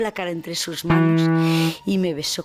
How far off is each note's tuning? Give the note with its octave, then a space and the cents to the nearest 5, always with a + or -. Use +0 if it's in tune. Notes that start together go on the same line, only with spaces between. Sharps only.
E3 -15